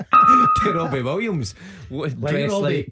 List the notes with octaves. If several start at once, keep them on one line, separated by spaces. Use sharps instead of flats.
D#6 E6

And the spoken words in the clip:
to Robbie Williams, w- Like dressed Robbie.